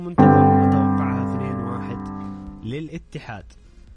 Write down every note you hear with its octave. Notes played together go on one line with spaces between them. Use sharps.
G2 D3 C4 G5